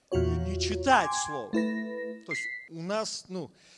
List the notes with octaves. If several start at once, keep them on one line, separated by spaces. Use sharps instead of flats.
E2 A#2 F4 F#4 C#5
G5 G#5 C6 D6 G#6
A3 E4 B4 A#6
B6 C7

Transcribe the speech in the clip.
не читать Слово. То есть у нас, ну,